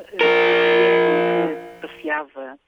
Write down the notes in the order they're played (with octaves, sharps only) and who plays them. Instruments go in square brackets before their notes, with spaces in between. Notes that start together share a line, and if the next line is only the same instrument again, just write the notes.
[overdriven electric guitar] F3 A#4